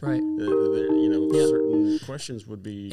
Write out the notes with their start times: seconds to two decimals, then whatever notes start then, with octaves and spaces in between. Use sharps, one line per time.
0.06 D#4
0.48 G4 A#4
0.89 D#4
1.31 G4 A#4
1.73 D#4